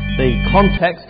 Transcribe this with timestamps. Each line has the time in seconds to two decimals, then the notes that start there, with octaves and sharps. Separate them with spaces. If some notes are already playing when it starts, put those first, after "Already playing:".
Already playing: G1 F#2 D3 G3
0.09 G#3
0.28 G#3
0.48 A#2 A#3